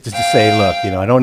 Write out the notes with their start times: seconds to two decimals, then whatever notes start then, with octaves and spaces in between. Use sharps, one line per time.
0.13 F5 G5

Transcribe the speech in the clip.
to, to say, look, you know, I don't